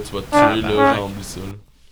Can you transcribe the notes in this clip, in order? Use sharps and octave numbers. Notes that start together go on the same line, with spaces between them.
D4
C#4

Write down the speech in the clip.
tu vas te tuer, là, genre, oublie ça, là.